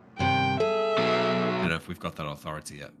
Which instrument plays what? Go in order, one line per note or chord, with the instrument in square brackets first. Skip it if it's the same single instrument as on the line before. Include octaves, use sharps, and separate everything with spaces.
[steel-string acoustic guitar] G2 C3 D#3 [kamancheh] G5
[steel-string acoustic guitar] G#4 [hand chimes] A4 [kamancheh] E5
[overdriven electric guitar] B2 F#3